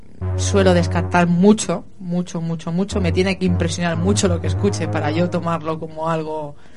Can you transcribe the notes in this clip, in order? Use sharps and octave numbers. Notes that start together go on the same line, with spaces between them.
F#2
E2
F#2
F#2
G#2
F#2
G#2
F#2
F#2
G#2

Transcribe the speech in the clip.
suelo descartar mucho, mucho, mucho, mucho. Me tiene que impresionar mucho lo que escuche para yo tomarlo como algo